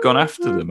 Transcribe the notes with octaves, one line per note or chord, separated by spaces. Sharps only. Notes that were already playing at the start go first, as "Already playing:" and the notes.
Already playing: A#4
F4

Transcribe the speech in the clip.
gone after them.